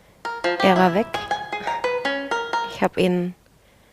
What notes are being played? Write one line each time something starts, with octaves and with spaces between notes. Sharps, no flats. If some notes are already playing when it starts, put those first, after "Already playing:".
A#4
F3
G4
E4
G#4
G#5
G#4
A#5
B4
C#4
A#4
A#4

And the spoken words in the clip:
Er war weg. Ich habe ihn,